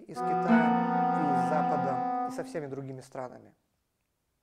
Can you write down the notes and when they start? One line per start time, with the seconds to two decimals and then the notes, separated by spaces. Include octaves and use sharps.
0.16 F3 B3 F#4
0.48 A#3 C4 A4 F#5